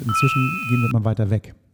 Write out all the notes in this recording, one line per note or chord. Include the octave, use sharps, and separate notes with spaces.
E6
D#7
E7
E6